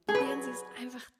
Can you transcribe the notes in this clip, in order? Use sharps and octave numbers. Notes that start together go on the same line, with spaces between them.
G#4
B4
F#3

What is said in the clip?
probieren Sie es einfach